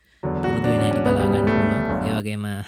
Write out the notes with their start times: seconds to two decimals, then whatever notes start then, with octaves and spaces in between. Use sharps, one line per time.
0.23 E2 D3 F#3
0.44 F#4
0.64 D4
0.78 C#4
0.91 C#4
1.05 E1 D2 C#3 B3
1.19 G3
1.33 G3
1.47 A3
1.88 G1 F#2 D3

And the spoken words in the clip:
පුරුදු වෙන හැටි බලාගන්න පුළුවන්. ඒවගේම